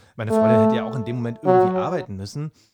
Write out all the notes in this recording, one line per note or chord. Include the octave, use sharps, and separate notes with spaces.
A3
F#3